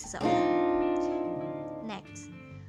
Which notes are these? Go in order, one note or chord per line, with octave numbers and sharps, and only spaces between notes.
C4 D4 D#4 F4